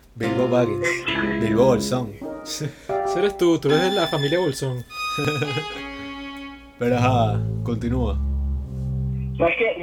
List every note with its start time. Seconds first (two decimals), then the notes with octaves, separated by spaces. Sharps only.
0.23 C3 F4
1.08 C#2 E4
2.21 C#4 D#4 A#4
2.89 G4 D5 E5 F5 D6
3.05 G4
3.69 C4 G4 G5 A6
4.91 D#6
5.45 G#4
5.77 C#4
6.88 A1
7.79 C#2
8.60 C2